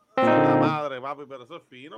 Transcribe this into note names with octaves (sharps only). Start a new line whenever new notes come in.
A#2 D3 A#3 C4 D#4